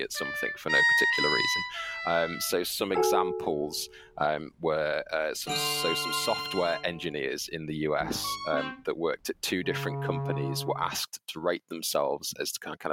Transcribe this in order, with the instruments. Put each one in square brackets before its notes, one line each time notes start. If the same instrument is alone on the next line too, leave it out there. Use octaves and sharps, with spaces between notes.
[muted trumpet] D5
A#5
B5
E5
[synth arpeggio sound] F#4 A4 G#5 E6
[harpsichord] D3 G5 D#6 [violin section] C6 F6
[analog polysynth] G#1
C#6
C4
[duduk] C#3